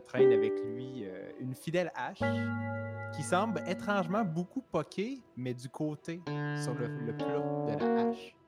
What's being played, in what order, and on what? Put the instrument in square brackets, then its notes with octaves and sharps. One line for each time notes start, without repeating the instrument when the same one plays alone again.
[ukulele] D4 G4
[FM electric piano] G#2 A#3 C#5 G#5 F6 B6
[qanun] D3
[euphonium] D3 [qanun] C#4
[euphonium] A#3 [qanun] F#4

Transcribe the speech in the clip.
traîne avec lui euh, une fidèle hache qui semble étrangement beaucoup poquée, mais du côté, sur le, le plat de la hache,